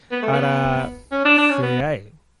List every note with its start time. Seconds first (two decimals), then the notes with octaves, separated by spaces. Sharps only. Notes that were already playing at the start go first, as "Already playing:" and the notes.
0.12 B3
0.22 A3
0.33 B3
1.12 C#4
1.25 D4
1.38 D4
1.50 C#4
1.63 B3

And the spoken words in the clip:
Araceae.